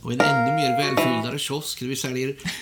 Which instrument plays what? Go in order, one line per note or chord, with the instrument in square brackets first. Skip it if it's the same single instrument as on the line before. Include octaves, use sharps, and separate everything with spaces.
[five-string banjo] A#4 [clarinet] F5
[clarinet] F#4
[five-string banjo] E3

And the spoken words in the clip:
Och en ännu mer välfylldare kiosk där vi säljer